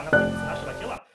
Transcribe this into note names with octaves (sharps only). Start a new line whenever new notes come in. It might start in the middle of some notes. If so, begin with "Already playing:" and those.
F1 D5 F#6